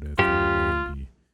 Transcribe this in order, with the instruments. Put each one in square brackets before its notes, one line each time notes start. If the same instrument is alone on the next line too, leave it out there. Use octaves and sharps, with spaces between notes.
[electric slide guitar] F#2 G4 [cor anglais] F4